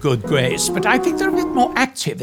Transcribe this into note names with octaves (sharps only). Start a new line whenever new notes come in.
F3 G#3 B3 B4
G#4
F4
F#4
F#4
D#4
D#4
F4